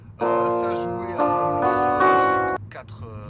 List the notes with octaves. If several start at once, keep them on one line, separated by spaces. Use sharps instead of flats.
A#2 F3 C6
F3 D4
B3 F#4
E3 C#4 F#4 C5